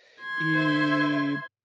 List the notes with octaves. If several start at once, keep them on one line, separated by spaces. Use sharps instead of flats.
C6 G#6
C5 E5